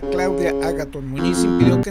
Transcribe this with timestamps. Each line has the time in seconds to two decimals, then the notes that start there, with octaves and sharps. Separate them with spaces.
0.02 C#3
1.18 F2
1.32 F2
1.61 B2 G3